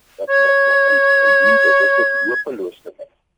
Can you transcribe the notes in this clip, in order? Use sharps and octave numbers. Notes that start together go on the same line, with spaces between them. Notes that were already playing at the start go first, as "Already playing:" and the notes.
C#5 G#6